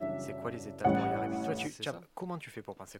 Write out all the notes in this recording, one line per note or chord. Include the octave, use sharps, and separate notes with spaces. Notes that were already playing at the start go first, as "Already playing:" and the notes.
Already playing: F#2 C#3 E3 G3 D4 E5
A1 A2 G3 C#4 F#5